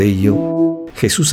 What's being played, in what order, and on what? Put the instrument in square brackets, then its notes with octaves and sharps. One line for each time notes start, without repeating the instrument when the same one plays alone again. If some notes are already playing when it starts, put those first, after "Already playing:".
[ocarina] C#4
[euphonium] E3 [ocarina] D4
[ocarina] E4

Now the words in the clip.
ello, Jesús